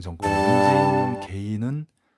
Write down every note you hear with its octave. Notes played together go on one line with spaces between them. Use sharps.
G2 A5